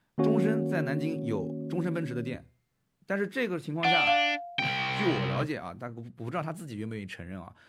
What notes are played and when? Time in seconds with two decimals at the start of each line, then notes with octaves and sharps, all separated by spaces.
0.18 D#3 A#3 C#4 F#4 C#5
3.84 D4 F#5
4.07 F5
4.59 C2 G5